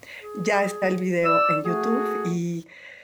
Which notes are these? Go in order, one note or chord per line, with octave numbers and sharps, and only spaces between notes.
G#4
D5 E6
A3 F#4 G#4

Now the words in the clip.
Ya está el video en YouTube y